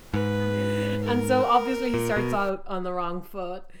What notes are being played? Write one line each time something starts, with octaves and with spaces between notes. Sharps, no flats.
G#2 B4
A#4
A#2
B2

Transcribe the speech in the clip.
Amazing. And so obviously he starts out on the wrong foot,